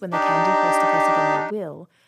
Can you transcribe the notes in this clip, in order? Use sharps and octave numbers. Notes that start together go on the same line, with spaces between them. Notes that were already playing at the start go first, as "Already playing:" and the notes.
D4 D#4 G4